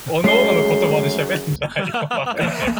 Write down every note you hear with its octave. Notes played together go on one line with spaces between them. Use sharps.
F#2 G#3 A3 G#4 C#5 C7 G7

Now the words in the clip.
おのおのの言葉で喋るんじゃない